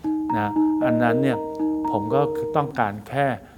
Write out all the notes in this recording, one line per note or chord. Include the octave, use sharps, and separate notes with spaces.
D#4
A#5
D#4
D#5
A#4
A#5
D#4
A#5
A#4
A#4